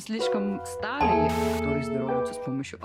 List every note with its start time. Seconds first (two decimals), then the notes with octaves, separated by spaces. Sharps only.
0.19 F#4 B4 F5
1.01 E2 A#3 G#4 A4 E5 G#5 A5 D#6
2.07 B4 G5 D6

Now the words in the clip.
слишком старые, которые здороваются с помощью